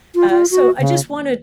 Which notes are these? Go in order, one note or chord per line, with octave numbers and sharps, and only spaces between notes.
F4
F4
F#4
C#3